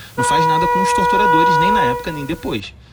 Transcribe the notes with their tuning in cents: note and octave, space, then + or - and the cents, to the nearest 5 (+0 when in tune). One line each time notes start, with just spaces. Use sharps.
B4 -30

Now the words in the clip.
não faz nada com os torturadores, nem na época, nem depois,